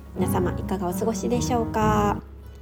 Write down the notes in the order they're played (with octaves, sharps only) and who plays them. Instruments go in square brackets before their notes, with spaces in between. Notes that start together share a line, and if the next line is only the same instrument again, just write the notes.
[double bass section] C#2 F#2 B2 G3 B3 C#4
G#2
A2 F#3 G3
G1 E2 G#2 D#3
A#1 G2 D#3 F#3 A3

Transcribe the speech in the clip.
皆様いかがお過ごしでしょうか？